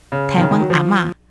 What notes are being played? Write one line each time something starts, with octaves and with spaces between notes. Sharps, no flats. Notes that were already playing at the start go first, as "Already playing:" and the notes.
C#3
D#3
C#3
D#3
F#3
F3